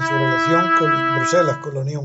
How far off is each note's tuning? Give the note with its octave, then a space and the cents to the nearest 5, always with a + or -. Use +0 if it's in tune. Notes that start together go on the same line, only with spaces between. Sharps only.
E4 -5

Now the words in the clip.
su relación con Bruselas, con la Unión